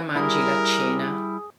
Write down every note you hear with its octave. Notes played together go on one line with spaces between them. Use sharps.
G3 E4 G#4 A#4 G#5 D#6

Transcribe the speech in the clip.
mangi la cena?